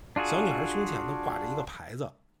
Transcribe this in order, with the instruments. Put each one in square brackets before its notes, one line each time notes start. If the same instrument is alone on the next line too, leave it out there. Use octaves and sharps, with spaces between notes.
[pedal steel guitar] D4 F4 F#4 G#4